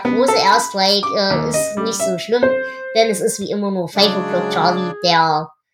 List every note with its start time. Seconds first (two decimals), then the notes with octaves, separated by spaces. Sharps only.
0.05 B3
0.28 A4
0.52 B5
1.03 D6
1.30 D#2
1.54 D#5
1.77 G3
2.00 E5
2.43 C5
3.96 C#3 F#3 G#3 D4 F#4 G#4 D5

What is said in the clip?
große Airstrike äh, ist nicht so schlimm, denn es ist wie immer nur Five O'Clock Charlie, der